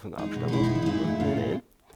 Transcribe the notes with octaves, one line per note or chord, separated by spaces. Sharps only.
G#3 D#4
B2
D#4
G#3 E4
D#4
G#3
E4
D#4
A#2 E4
A3
A#2 F4
A#2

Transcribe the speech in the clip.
von Abstammungsbegutachtungen ein.